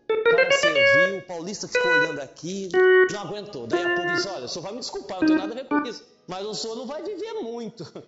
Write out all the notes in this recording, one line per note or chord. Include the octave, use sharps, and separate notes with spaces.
A4
A#4
C5
C#5
D5
C#5
B4
F#4
F4
D#4
D4